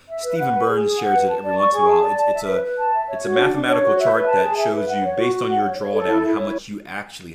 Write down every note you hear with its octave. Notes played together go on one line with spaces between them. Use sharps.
E5
B4
F#5
B4
G#4
G#4
F#5
B4
A5
D5
C#6
G#4
A5
D5
A5
E5
B4
B4
A5
E5
C#5
F#4
D4
D4
C#5
F#4
E5
B4
A5
G#4
E5
B4
F#5
C#5
F#4
F#4
F#5
C#5
C#5
A4
E4
E4
C#5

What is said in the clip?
Stephen Burns shares it every once in a while. It's it's a it's a mathematical chart that shows you based on your drawdown how much you actually